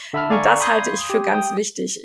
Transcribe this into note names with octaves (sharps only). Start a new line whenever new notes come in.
D3 E5 A5 B5 E6 F6
D5 F5 G#5 A#5 C#6
B5 C6 D#6 G6 G#6 C7
G4
G5 D#6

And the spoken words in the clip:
Und das halte ich für ganz wichtig.